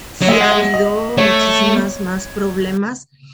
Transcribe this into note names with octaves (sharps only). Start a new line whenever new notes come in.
F#3
G#3 E5
F#5
E5
D#5
A3 C#5